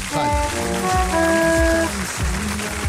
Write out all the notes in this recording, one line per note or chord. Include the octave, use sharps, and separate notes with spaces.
D4
A#2
F#4
E4